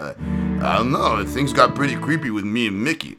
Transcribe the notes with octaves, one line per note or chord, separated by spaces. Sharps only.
D#2 D3 F#3
D2 D3 G3
E4
A2 E3 A3